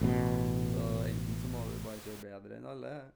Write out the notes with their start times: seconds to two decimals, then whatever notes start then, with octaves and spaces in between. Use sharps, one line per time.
0.01 A1 B2